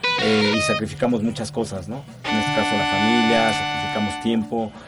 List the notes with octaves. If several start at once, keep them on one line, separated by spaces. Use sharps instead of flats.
B4
F#4 F5
A#4 B4
D#5
D4 F#5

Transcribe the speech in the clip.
y sacrificamos muchas cosas, ¿no? En este caso la familia, sacrificamos tiempo,